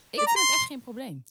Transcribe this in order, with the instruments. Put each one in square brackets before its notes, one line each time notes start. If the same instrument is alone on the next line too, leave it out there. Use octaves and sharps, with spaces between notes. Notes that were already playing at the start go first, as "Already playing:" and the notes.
[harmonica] D5
A#5
C6